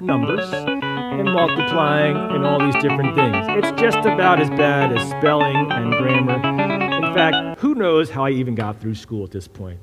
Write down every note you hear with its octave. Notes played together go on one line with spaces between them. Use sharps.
C#4
D3
B4
F#3 C#5
D3 C#5
C#4 B4
C#3 B4
B3
C#3
F#3 C#5
C#5
C#3
C#5
B3 B4
F#3
C#4
F#3
A3
F#3
C#4
C#4 G4
A3 G4
C#3 F#4
E3 G4
C#4 A4
A3 G4
D3 F#4
C#4 E4
D3 G4
A3 A4
D3 D4
C#4 E4
C#3 F#4
C#4
F#4
C#3
F#3 A4
C#3 C#5
C#4
D3 E5
C#4 A5
D3 A5
F#3 G5
D3
D5
C#4
C#5
C#3 B4
C#4 F#4
C#3 E4
G3 D4
E4
C#3
F#4
C#4 C#5
E3 E5
C#4 F#5
E3 F#5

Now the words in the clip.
numbers and multiplying and all these different things. It's just about as bad as spelling and grammar. In fact, who knows how I even got through school at this point?